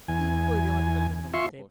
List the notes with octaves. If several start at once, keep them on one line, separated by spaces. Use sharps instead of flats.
E2 G#5
F4 E5 C6 C#6